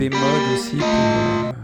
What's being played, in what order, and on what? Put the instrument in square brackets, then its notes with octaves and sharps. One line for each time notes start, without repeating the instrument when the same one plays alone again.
[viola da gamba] A#3 [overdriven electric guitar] G4 B5
[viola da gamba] A3 [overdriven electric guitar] F4 D#5